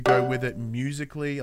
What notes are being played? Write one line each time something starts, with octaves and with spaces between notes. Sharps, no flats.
G3 F#5